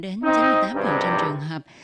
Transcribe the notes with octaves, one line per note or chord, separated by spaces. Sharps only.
C4 D#4 D#5
G#1 G2 C3